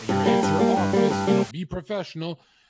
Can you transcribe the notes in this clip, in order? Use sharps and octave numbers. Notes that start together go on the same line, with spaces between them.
G2
G3 A#3
G2
G3 A#3
G2
G3 A#3
G2
G3 A#3